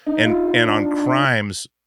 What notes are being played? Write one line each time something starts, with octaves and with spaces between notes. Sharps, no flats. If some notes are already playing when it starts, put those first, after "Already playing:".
D#4
F4
F4
D4
D4
D4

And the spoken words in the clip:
And and on crimes